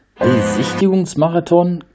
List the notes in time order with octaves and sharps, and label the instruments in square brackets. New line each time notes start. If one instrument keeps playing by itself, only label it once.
[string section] G#2 F3 G#3 B3 [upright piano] C5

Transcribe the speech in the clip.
Besichtigungsmarathon,